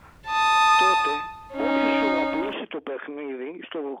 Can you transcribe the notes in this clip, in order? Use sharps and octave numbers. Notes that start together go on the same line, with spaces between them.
A5 D#6
C#4 D#4